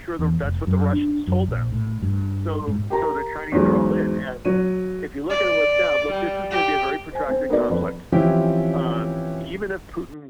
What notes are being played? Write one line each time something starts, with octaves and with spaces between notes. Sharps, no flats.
E2
F1
F#2
D4
F#2
A#1
A2
G2
G#2
G4 A#4 A#5
E2 G#2 F#3 G#3
F#3 D#7
D5
G3
G4
C5 G#5
C4
A#3 B3 D#4 F#4 A4 D5
F2 F3 B4 D5
E3 F3 C4 C#4 E4 G4